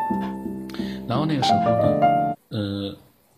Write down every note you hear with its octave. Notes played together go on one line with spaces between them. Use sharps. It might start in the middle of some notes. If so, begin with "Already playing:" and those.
Already playing: A5
C2
C2
C2
C2
G5
F1 F5
D5
D#5
D3 D5
F5